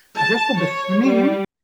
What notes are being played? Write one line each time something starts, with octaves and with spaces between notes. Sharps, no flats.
A5
C#5
G3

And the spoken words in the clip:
אז יש פה בפנים